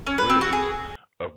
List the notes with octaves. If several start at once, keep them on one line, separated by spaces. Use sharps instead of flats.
C#4
B4
C4
F#4
G#4